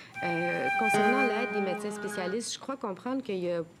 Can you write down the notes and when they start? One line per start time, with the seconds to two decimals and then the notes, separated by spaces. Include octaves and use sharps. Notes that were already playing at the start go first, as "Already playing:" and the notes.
0.13 G5
0.94 G#3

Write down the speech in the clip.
Euh, concernant l'aide des médecins spécialistes, je crois comprendre qu'il y a